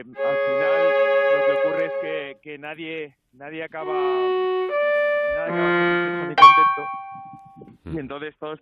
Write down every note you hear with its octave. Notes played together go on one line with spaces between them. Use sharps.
G#4 C#5
F#4
D5
F3
G5 C#6